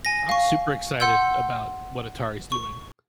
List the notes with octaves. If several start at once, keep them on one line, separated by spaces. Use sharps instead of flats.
G#5 A#6
F5 C#6
F#5 C6 E6 G6
C#6